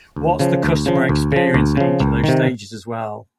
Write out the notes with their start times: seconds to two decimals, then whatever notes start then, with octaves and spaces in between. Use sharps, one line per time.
0.16 D2
0.39 C#3 F3
0.63 D2
0.86 C#3 F3
1.09 D2
1.32 C#3 F3
1.54 D2
1.77 C#3 F3
2.00 C#2
2.24 C3 D#3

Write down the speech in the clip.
what's the customer experience at each of those stages as well.